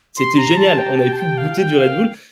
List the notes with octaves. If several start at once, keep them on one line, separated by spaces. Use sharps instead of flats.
G4 C6
A#5
A5
G5
G5
A5
G5
F5
E4
F4
G4 G5
A4
A#4 F5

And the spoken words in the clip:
C'était génial. On avait pu goûter du Red Bull.